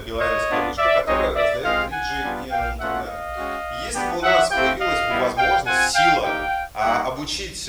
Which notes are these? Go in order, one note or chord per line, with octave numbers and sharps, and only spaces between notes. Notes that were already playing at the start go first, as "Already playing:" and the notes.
C#5 D#5
B3 D4 F4
D5 E5
G#3 C4 D#4 C#5 D#5
D5 E5
G#3 C4 F4 D#5 F5
F#5 G#5
G3 B3 D4 F4
F5 G5
A3 C#4 F4 E5 F#5
D#5 F5
G#3 C#4 F#4
B3 D4 G4
E5 F#5
A3 C4 E4 G4 F5 G5
D#5 F5
G3 B3 E4
F5 G5
C4 F4 F#5 G#5
F5 G5
A#3 D#4 G4 F5 G5
G3 A#3 D#4 E5 F#5